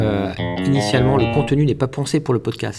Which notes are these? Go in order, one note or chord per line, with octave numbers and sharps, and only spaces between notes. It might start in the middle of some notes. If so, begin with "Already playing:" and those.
Already playing: F#2
F2
F#2
G#2
G#2
A#2